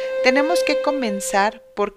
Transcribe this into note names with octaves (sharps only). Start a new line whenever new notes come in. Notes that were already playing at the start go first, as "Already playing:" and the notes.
Already playing: C5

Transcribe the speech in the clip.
tenemos que comenzar por